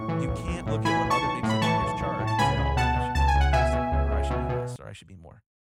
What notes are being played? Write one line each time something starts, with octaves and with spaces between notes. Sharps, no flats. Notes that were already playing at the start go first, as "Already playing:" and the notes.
Already playing: A2 C#6
E3
B1
B1
A2
E3 G#5 B5
B1
A5 C#6
B1
A2
B5
E3 A5 C#6
B1
B1
A2
A5
C#2 G#5 B5
C#2
B2 F#5 A5
B2
C#2 A5
G#5
C#2
F#5
B2 E5 G#5
B2
C#2
C#2
B2
B2